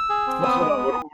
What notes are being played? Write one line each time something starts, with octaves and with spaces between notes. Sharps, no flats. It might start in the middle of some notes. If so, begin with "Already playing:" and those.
Already playing: E6
G#4
C4
B3 D#6
G#3
B3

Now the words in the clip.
No, seveda, v